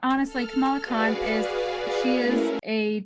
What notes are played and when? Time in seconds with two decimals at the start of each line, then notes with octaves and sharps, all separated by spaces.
0.24 A4 F6
0.83 F#4 G#4 B4 D5 F5
2.18 A3 C#4 E4 A#4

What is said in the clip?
honestly, Kamala Khan is she is a